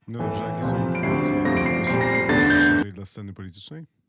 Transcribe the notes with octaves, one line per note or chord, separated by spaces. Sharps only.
A2 E3 A3
C2 A#2 F3 C4
D7
D2 D3 G3 C4 C7
F2 C3 F3 A3 A#6
D7
C7
A#2 G3 C4 C7
A#6
C7
E2 D3 A3 A6
G6